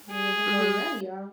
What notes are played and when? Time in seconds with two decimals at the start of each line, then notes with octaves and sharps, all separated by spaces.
0.12 G#4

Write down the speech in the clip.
Ну, я думала, mm-hmm. я, я.